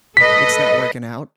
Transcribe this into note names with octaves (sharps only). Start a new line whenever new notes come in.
A4 B4 D#5 B6